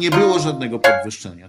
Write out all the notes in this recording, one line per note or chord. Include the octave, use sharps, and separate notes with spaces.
D#4 F4
C#5 F5 F#5 G#5